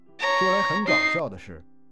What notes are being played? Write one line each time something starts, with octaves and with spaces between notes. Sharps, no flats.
C#5 A#5
D#4 C7